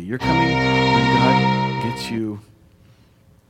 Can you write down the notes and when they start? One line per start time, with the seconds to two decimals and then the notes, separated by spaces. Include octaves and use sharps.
0.21 C2 A#4